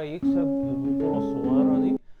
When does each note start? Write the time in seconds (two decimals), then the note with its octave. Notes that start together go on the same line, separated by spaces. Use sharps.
0.23 C#4
0.63 C3
0.85 C#4
1.00 A4
1.14 G#3
1.44 C4
1.59 G#3
1.73 G#3